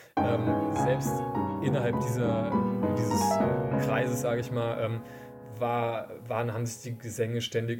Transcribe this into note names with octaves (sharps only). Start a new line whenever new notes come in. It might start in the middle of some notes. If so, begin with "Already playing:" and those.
G2 D#3 G#3 C#4 G5
G#2 E3 G#3 C#4
C#2 C#3 G#3 G#5
B2 A#3 C#4
G2 D#3 G3 C#4 A#5
C#2 B2 G3 B3
C#2 B2 G#3 B3 B5
D#2 D#3 G3 C#4
A#2 G3 B3 B5
G2 D#3 G#3 B3
G2 G3 A#3 A#5
G#5
E5
C#2 B2 A#3 D#5
C#3 G#3 B3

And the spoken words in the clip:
ähm, selbst innerhalb dieser, dieses äh, Kreises, sage ich mal, ähm, war, waren, haben sich die Gesänge ständig